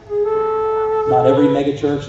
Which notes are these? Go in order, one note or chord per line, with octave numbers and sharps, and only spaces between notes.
G#4
A4
B4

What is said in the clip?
Not every megachurch,